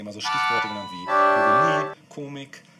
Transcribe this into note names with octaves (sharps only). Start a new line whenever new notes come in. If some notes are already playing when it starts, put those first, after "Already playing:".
F#5 A5 B5 D6 F6 F#6
B5
D4 G4 C#5 E5 A5